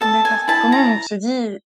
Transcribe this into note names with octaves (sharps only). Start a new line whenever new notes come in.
A4 A5
G#5
E4 A5
A#5